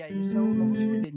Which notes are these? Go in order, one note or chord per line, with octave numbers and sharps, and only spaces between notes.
G3
A3
C3
A3